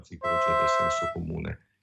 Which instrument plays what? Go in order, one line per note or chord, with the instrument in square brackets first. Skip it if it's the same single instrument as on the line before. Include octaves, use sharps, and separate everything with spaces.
[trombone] C5 [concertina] E5